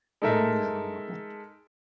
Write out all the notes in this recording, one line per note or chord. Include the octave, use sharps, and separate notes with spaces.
G#3 D#4 A4 A#4 E5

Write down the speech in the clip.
no lo llamaron apóstol,